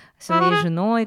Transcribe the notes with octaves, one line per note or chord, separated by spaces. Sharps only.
E4
F#4
G#4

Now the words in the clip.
своей женой,